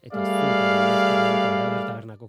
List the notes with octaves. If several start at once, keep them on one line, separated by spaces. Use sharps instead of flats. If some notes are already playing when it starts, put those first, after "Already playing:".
G3 A3 G#4 B4 D5 F5